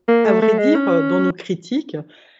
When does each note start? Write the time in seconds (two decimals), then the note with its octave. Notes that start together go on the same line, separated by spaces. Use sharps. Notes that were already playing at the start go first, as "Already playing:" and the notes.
0.08 A#3
0.25 A3
0.42 A3
0.59 G#3
0.75 C#4